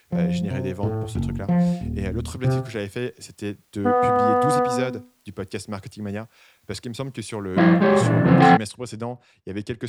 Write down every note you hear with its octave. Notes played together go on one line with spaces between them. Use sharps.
F3
C3
A2
F#1
F3
D#1
C3
B3
G2 F3 E4 D#5 F5
G#3 G4 C#5
A#2 E3 D4
E2 C#3 E3 F3 B3 C4
D2 F3 C4 A4 F#5 G5